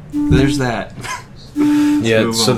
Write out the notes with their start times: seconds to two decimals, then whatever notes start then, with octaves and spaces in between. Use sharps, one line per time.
0.13 D4
1.55 D4